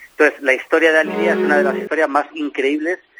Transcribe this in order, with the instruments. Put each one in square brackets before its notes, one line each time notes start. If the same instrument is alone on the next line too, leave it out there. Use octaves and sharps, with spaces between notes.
[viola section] F#3 G#3 F#4 G#4 A#4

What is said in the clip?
Entonces, la historia de Ali Díaz es una de las historias más increíbles